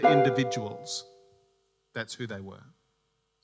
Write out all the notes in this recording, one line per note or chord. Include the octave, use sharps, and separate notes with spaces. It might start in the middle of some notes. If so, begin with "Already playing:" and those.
G4 B4 F5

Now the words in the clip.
individuals. That's who they were.